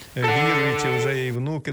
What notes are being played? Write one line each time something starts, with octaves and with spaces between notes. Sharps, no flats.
A4 F#5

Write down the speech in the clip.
віруючі, вже і внуки.